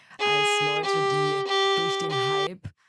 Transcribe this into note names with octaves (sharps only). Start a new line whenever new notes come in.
G#4
G4
G4
G4